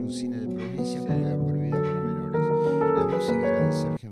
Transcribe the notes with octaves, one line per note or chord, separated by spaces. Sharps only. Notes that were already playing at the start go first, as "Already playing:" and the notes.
Already playing: B2 G#3 C4
B2
F#3
B3
D3
D3
F#3 A4
A#3
D#3 A#4
A#4
C#4 A#4
A4
F#3 G#4
B4
A#3 B4
C#5
D#3